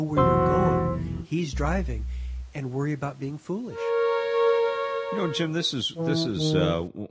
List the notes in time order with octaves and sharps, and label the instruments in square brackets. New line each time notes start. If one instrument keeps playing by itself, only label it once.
[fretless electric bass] F1 B1 [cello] E3 [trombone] F#4 [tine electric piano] C5 C6 E6
[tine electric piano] B1
[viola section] A#4 C#5
[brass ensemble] E3
D#3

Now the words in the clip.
where you're going? He's driving, and worry about being foolish. You know, Jim, this is this is uh, w-